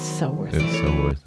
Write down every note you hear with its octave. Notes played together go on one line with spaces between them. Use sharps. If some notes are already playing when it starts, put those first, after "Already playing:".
Already playing: D#3 F#3 B3 C5
E3 A3 D5
C#5
B4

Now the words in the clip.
so worth It's it. It's so worth